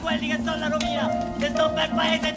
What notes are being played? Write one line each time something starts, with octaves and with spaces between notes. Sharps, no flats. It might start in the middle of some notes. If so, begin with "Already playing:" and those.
Already playing: A#2 F3
A#2
A#2
F3
A#2
A#2 F5
D#5
A#2
F5
F3
A#2
F3 D#5
F3
A#2 F5
A#2